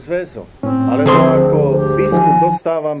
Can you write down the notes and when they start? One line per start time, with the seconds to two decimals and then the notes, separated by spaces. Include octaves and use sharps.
0.63 A2 C4 C#4
1.06 D2 D3 F3 G#4 C5 C6
1.71 G4 C5
2.12 D#3 F3 G#5